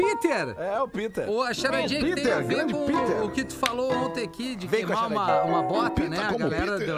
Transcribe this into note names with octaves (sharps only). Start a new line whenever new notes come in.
A#4
C#2
F4 A4 F5
C2 G2 E4 F4 A#4
E3 E4 A#5
A#4 B4 C#5 E5 F#5 A5
E4 G4 D#5 F#5
C#4 E4 F4 A#4 E6